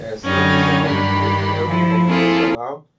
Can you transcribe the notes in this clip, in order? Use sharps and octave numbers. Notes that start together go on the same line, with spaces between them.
F#2 D3 F#3 G3 C#4 D#4
G2 D#3 D4 G4 B5
F3 E4
A#3 C4 E4 F4 G#4 A4